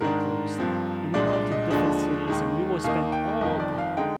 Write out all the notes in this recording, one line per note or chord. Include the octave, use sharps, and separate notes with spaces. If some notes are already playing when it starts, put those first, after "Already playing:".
G#2 D#3 G#3 D4 A#4
G2 F3 C4
C2 A#2 G#3 D4 D5
D#5
D5
D#5
D#2 D3 F3 G#3 D4 D#5
D#2 D#3 G#3
D#2 D#3 A#3 D#4 F5
G5
G1 F2 D#3 D#5
D5
F5
D3 G#3 D#4 G5